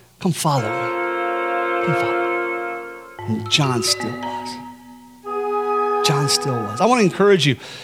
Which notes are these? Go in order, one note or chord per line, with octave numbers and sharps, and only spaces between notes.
A#3 C#4 F4 A4 C5
G#2
E6
F#4
D5
B3
A#5
B3 G#4 G#5 D#6